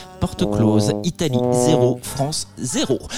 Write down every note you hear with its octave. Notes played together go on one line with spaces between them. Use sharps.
G#2
B2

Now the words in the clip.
porte close. Italie 0, France 0.